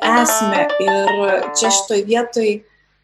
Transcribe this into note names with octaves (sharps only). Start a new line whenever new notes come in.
D#3
D#4
A3
D4
D5
A5
A#5
F#3
D3
G3